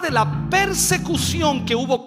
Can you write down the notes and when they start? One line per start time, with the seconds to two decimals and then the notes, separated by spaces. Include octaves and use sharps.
0.09 G2 D3
0.33 A1
0.91 D#3 F#3 A3 B3
1.15 F2 B2 F#3 C4
1.43 F3 A3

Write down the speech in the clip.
de la persecución que hubo